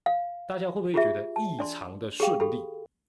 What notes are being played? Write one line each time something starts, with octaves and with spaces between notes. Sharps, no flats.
F5
F4 G4 G#4 E5
A5
D4 D5 C6
G4 G#4 F5 G5
F#4 G4 A4 B5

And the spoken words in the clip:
大家会不会觉得异常的顺利？